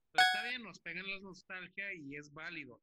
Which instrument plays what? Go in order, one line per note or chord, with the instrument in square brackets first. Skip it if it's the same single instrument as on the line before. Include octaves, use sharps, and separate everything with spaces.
[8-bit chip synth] F#5 G#6